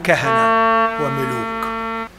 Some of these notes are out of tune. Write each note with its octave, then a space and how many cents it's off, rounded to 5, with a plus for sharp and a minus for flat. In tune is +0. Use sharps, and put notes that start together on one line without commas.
A3 +40
A3 +45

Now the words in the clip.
كهنة وملوك.